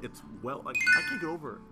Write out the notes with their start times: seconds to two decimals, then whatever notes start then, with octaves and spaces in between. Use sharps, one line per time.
0.75 D#7
0.81 C7
0.87 F#6
0.93 A6